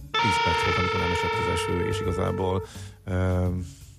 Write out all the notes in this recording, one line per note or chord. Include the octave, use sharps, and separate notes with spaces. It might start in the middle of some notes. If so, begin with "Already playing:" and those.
A4 A#4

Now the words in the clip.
10 perc volt, amikor nem esett az eső, és igazából